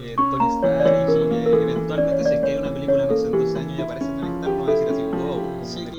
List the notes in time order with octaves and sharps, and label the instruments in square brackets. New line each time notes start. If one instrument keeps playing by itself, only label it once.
[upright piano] C#4 [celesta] C#6
[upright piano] A#3 [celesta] A#5
[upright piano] E3 [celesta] C#5
[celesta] D5
[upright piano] E3 [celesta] C#5
[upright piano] C#4 [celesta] A#4
[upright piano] A#3
[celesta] A#4
[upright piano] E3 [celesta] A4
[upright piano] E3
[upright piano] C#4 [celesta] D5
[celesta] C#5
[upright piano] A#3
[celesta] D5
[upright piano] E3 [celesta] C#5
[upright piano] E3
[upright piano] C#4 [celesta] C#5
[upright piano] A#3 [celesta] A4
[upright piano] E3 [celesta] G4
[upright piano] E3
E4
C#4
F3
G4
[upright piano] E4 [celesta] A4
[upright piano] C#4
F3
G4